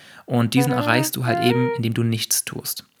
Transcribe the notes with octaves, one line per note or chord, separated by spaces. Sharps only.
B3
B3
D4
D#4
F4
A#4